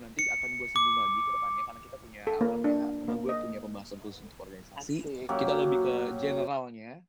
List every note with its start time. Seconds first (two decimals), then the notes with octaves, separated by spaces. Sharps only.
0.19 C#7
0.76 D6
2.27 A4
2.41 A#3
2.64 D4
3.08 A#3
3.29 D#5
5.29 F#2 F#3 A#3 G4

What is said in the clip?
nanti akan gue singgung lagi ke depannya karena kita punya apa namanya karena gue punya pembahasan khusus untuk organisasi. Asik. Kita lebih ke generalnya